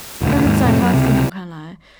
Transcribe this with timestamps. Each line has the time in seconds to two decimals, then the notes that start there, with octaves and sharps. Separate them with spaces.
0.21 E1 D2
0.44 D#2 G#2
0.64 F2 A2 C3 A3
0.82 F#2
0.93 C#2 C3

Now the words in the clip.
但是在他父母看来，